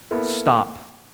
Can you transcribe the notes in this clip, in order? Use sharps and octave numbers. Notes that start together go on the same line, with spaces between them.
A#3 B3 E4 A4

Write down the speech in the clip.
stop?